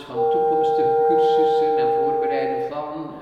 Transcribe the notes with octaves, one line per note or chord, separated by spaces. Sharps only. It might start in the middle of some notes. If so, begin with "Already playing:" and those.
A#4 G5